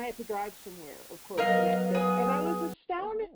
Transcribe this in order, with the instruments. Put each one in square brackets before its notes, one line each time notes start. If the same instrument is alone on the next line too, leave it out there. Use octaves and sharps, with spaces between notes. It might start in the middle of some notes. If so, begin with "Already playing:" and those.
[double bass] F#3 B3 [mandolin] A#4 D#5 F5
[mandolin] G#4 G#5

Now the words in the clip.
i had to drive somewhere of course the next day and i was astounded Mhm.